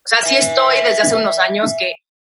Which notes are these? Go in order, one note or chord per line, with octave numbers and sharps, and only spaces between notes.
E5 G#5